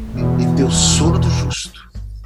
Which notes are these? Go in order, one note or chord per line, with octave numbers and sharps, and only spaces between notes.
E2 B2